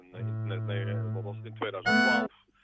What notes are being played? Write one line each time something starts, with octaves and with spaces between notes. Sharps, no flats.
A2
A3 B3 F#5